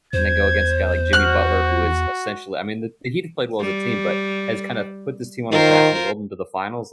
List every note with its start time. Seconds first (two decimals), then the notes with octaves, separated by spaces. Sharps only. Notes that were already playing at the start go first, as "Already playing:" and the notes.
0.13 E2 C5 G#6
1.13 F#4 F6 F#6
3.60 G3
5.52 D#3 F4 A#4 C5